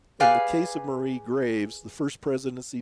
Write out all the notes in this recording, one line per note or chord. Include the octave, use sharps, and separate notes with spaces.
G4 G#4 B4 D5 F5 G#5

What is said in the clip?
in the case of Marie Graves, the First Presidency